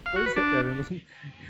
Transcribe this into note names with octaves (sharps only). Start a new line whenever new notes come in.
F5
F#4
B4
D4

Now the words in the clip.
Pois é, cara. eu Não... O